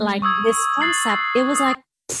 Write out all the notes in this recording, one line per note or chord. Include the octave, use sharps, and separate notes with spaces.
C#6 D#6 E6 G#6
F#6 A6 C7 F#7
D#6